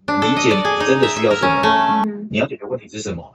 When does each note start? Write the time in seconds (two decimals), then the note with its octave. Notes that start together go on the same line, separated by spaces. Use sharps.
0.08 D4
0.22 A4
0.36 D#5
0.51 D5
0.65 G#4
0.80 D#4
1.03 E5
1.16 E5
1.31 A#4
1.42 C#4
1.63 A3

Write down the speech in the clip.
理解你，你真的需要什么？嗯哼，你要解决问题是什么？